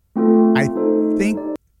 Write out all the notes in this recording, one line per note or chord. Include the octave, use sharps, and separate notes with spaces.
A3 C4 F4 A4
A3 D#4 A4 C5
D#4 G4 D5